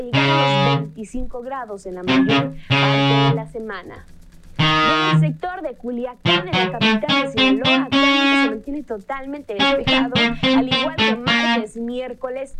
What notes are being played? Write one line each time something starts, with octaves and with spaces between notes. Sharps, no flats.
C#3
C3
C#3
C#3
D#3
F3
F#3
A3
C#4
C4
C4
C#4
C#4
C4
A#3
C4
C4
A3
A#3